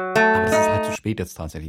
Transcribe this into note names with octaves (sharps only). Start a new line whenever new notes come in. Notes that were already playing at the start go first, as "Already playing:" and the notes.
Already playing: F#3
A3
D#4